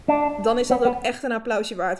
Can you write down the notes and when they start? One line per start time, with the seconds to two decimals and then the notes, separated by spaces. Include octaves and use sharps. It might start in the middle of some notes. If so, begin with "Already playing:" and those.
0.08 D4
0.70 B3
0.85 B3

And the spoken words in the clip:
dan is dat ook echt een applausje waard.